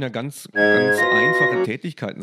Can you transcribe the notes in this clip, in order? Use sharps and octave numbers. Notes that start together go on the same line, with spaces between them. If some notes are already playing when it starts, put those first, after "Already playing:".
G#2 G#6
B2 F4 A#6
F#3 A#3 C#4